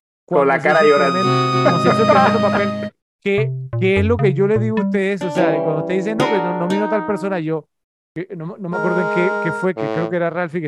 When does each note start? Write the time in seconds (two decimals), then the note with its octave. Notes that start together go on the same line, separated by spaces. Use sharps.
0.71 D#6
1.22 C3 F#4
1.71 G#2 D#5
3.38 C3
3.73 A#2
3.96 F#2
4.19 C#3
4.56 A#2
4.77 G3
5.21 D4
5.35 E3 G3 C#4
6.20 D4 F#4 G#4 A#4
6.70 D#4
8.73 G#3 A#4
9.77 A2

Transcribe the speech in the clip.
Con la cara llorando. como se hizo tremendo papel, que, que es lo que yo le digo a ustedes, o sea, de cuando usted dice, no, que no nomino a tal persona, yo, que no, no me acuerdo en qué, qué fue, que creo que era Ralphie que